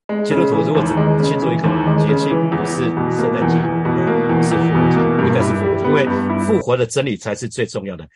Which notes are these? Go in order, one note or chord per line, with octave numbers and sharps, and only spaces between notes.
G#3
C#3
E3
D#2
G#3
C#3
E3
D#2
G#3
C#3
E3
E2
E2
B2
A#3
E2
E2
B2
A#3
E2
E2
B2
A#3
G2
E4
G3
B3
G2
E4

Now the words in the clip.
基督徒如果只庆祝一个节庆，不是圣诞节，而是复活节，应该是复活节，因为复活的真理才是最重要的。